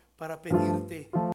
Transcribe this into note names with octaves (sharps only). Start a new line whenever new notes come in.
G2 F3 A3 F4
F3 A3 F4